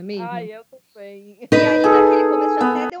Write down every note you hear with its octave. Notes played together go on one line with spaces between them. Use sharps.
D#4 B4
G#4 A4
B3